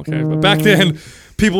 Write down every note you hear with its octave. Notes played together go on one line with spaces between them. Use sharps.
D#3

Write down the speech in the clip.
Okay, but back then, people